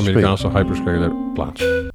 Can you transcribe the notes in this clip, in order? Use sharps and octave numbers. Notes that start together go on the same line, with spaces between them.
C2 B2 C4 D5
F3 G3 A3
A#3 C#4
E2 C4 B4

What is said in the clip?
Amerikaanse hyperscaler plaatst.